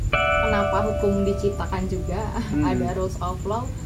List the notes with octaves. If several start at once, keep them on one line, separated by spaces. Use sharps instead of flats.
D5 E5 F#5